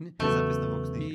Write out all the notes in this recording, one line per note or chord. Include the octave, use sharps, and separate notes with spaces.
E2 C#3 F#3 A3 B3